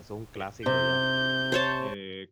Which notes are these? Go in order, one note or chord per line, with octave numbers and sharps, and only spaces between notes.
C3 G6
C5 C#5 A5